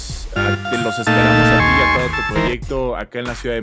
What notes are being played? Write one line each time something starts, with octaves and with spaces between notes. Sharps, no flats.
G2 F4 F6
F5
A#2 A3 D#4 F5 A5 E6
D#2 G#5 C6 C#6
A5 E6
D#3 E3 A#4 C5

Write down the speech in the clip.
Te, los esperamos a ti y a todo tu proyecto acá en la Ciudad de